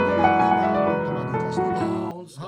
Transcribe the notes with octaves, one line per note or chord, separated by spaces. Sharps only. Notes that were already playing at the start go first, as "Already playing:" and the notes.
Already playing: F#2 G#3 B4
D5
E3 G#5
F#5
F#2 G#5
F#5
G#3 E5
D5
E2 B4
B2
E2 A4
F#3 F#4
F#4
A2 E4